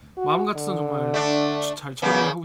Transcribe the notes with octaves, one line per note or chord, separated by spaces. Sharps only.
F#4
D3
A3 D4
E2 C#3 A#3 B3